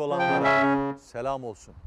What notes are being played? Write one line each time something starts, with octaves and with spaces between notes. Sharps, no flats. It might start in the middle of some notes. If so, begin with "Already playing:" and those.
F3
G5
C#3
C#4 E5
C#3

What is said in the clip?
olanlara selam olsun.